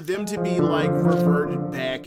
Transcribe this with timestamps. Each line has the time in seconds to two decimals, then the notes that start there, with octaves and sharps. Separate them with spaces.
0.14 G#3
0.37 F3
0.59 D3
0.82 F3
1.05 F3
1.27 D3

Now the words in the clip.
them to be like reverted back